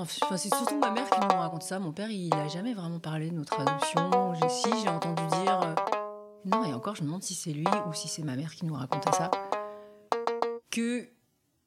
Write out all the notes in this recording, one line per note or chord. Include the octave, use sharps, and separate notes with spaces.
D4
C#4
G#3
G3
G3
F#3
G3
F#3
G3
A3
C#4
D#4
C#4
B3
B3
A#3
A3
G3
G3
G3
F#3
F#3
G3
G3
A3
G#3
A3
G3
G#3
G3
G3
F#3
G3
G#3
A#3
A#3
A#3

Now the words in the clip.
Enfin, c'est surtout ma mère qui nous raconte ça. Mon père, il a jamais vraiment parlé de notre adoption. Si, j'ai entendu dire. Euh, non, et encore, je me demande si c'est lui ou si c'est ma mère qui nous racontait ça. Que